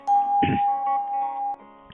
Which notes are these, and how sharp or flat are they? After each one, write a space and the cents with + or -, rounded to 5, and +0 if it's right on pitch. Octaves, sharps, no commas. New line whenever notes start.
G#5 -45